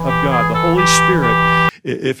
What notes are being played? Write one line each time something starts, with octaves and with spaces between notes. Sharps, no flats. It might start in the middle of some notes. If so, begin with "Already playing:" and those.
Already playing: E3
G4
G#4
A4
G4
G4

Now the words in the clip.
of God. The Holy Spirit, if,